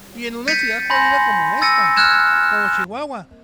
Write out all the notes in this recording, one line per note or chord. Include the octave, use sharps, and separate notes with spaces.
G6 A6 B6 C#7 D#7
G#5 B5 C6 G6 A#6
E6 A6 A#6 C#7 D#7
F6 F#6 G#6 E7